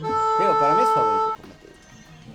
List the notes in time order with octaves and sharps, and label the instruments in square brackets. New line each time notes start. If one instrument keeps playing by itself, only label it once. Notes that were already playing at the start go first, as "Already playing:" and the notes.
[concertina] A4